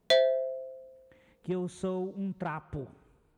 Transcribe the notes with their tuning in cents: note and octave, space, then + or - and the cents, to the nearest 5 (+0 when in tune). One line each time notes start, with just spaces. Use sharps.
C5 +0 E5 +0